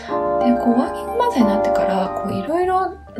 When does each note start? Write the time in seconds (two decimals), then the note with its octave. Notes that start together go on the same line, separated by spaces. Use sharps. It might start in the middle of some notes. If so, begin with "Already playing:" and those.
Already playing: A#3 F5
0.08 G#3 D4 F4
0.41 G5
0.74 G#5
1.07 G5
1.40 G3 D4 F4
2.05 D#5